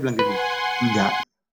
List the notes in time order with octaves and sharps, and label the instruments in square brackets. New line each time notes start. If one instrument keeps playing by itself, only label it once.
[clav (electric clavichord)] B4 [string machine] F#5 G#5 C6